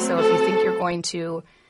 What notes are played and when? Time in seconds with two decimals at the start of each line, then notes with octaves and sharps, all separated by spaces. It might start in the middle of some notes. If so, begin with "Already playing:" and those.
Already playing: F#3 A3 C4
0.18 A4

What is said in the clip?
So if you think you're going to